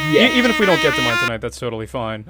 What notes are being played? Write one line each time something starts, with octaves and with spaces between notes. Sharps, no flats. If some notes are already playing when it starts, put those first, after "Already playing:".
Already playing: D#4
D4
E4
D#4
D4
D#4
F4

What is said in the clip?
e- even if we don't get to mine tonight, that's totally fine.